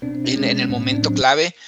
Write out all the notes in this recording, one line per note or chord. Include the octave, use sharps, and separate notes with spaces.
B2 C4 D4
C#4 D#4
G#3
C#4
A2 C#4
C4 D4
F#3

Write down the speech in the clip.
en, en el momento clave.